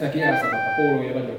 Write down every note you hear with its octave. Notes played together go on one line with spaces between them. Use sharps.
A5
G5
E5
G5